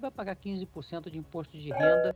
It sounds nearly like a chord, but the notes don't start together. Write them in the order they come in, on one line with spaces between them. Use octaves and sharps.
C#5 G5 G#5 D#5 B4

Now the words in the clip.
vai pagar 15% de imposto de renda.